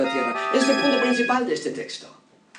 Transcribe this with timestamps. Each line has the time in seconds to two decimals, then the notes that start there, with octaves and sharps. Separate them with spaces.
0.04 F5 A#5 D#6
0.34 G4 E5 A5
0.61 G#6 D#7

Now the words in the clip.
la tierra. Es el punto principal de este texto.